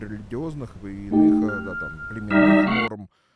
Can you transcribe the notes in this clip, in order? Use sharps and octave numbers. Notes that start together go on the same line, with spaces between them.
A3 D#4 G4
F6
G3 D#4 E5 F6
A3 F5 F#5 C#6